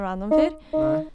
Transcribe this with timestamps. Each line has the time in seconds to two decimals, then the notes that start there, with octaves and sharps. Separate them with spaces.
0.31 D#4
0.73 D#4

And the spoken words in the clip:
en random fyr. Nei.